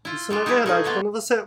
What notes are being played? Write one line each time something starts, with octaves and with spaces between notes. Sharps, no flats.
E4 F4
G3 G#3 F4
D#4 E4 G#4 A#4 B4
A3 D#4 G#4
A#3 B3 F4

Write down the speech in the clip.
Isso não é verdade. Quando você.